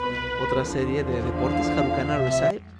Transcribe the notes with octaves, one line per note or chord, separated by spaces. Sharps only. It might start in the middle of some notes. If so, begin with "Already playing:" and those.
Already playing: C2 B2 B4
E2 D3 F3
F5
D2 C3 F3 E5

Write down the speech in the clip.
otra serie de deportes, Harukana Reside,